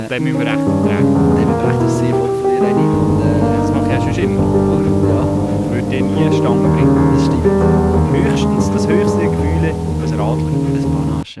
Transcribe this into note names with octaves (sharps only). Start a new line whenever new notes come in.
D#3
C#4
C#4
G2
G#3
C#3
E2
G#3
A#3
B2
E4
E4
G4
G4
G4
G#3
D#3
G1
G1
G1
A#3
D#4
A#3
A#2
G1
G3
G1
G3
D#3
G1
G2
G1
G#2
G#2
G#2
A#3
G2
D#3
G3
G3
D#2
C#3
D#2
C#3
E1
G3
E2
E2
D#2
C#3
G#3
G#3
G2
G#3
G#3
G2
E2
E1
E2
E1
D#2
D#2
D#2
D#2
C#3
C#3
D#2